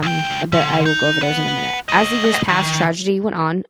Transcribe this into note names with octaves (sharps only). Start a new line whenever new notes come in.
C#2 G5
D3
D#4
B4 F#5
A3 D#5
D#3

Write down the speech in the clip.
Um, but I will go over those in a minute. As the years Okay. passed, tragedy went on.